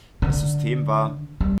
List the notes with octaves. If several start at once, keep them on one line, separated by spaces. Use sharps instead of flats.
D3
G3